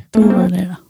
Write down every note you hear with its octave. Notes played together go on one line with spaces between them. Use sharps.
A3
A#3
C4